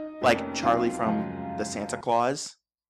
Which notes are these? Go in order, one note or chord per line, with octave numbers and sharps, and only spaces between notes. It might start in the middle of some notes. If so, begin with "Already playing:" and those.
Already playing: D#4 D#5
F1 F2 D#3 A#3 C#4
D#2 D#3 F#3 C4 F4 F5
F#2 C#3 F3 G#3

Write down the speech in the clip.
Like Charlie from the Santa Claus,